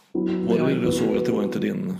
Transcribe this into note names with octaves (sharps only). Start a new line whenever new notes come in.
F#3 B3 E4
E3 B3 F#4 B4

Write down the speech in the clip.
var det du såg att det var inte din?